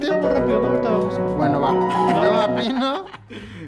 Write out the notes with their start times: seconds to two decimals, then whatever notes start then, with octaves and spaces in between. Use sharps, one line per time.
0.10 F#3 D#5
0.24 B4
0.37 B2 B4
0.50 C#5
0.63 B2 B4
0.89 F#3 C#5
1.16 F#3
1.42 B2 F5
1.63 A#5
1.69 F#3 B5
1.81 A#5
1.95 F#3 G#5
2.08 F5
2.21 F#3 D#5
2.48 B2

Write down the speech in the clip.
terminamos rápido, ¿no? Ahorita vamos con... Bueno, va. No, Pino.